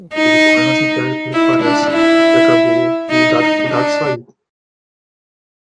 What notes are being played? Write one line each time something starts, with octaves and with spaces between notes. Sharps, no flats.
D#4
E4
D4
E4
D#4
D#4
D4